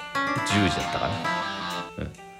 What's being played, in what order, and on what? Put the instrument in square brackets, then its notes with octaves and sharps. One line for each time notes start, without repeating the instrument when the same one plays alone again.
[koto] C#4
D4
E4
[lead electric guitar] F2 [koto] F4
[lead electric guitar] G2
E2
[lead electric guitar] F2 [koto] E4
[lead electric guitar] G2
F2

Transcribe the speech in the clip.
10時だったかな、うん、